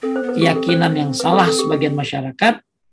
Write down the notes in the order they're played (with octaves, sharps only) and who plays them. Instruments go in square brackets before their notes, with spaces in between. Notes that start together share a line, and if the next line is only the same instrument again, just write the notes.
[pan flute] C4 [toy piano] A4
[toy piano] C5
[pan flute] B3
[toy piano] B4
[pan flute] C4 [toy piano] G4
[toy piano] A4
C5
[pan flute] C4 [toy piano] B4
[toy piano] A4
A4
G4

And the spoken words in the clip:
keyakinan yang salah sebagian masyarakat